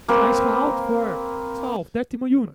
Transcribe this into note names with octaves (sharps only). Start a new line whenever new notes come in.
A#3 C4 B4